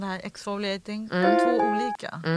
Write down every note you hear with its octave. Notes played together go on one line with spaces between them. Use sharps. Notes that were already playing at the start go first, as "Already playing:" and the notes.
E4 F4 C5 A6
G#4 G#5